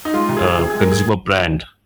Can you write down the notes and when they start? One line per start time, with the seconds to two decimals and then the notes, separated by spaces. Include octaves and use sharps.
0.05 D#4
0.13 G#3 F4
0.29 C2
0.37 G#4
0.44 F3
0.58 C3 G#4
0.70 G#3 G#4
0.81 A#4
0.92 G#4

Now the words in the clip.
a consumer brand